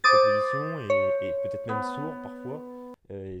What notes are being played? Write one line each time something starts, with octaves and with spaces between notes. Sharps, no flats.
C5 D6 D#6 A6
C#5
B3